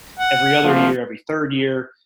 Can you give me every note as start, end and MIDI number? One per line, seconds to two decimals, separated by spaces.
0.19 0.71 78
0.63 0.89 38
0.63 0.89 53
0.63 0.89 58